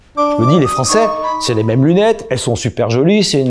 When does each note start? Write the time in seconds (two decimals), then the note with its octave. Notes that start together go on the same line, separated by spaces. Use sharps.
0.17 D4 D6
0.41 D6
0.64 D#6
0.88 D#4 C#6
1.23 B5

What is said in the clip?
Je me dis, les Français, c'est les mêmes lunettes, elles sont super jolies, c'est une